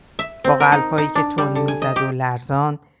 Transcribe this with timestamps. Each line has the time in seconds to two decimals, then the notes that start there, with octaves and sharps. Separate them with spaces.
0.19 E5
0.44 C4
0.60 A#4
0.72 D#4
0.98 D#4
1.15 D4
1.38 G3
1.55 D3
1.68 G#5
1.82 D#5
1.96 G4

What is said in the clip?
با قلبهایی که تون می‌زد و لرزان